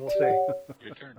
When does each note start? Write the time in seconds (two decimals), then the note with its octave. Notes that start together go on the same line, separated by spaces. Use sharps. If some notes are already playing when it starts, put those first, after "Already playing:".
0.07 D5
0.15 G4
0.23 F#5
0.30 C#5